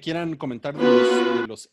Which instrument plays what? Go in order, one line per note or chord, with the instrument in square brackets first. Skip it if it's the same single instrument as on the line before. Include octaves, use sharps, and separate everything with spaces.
[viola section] A#3 B3 C#4 F4 F#4 B4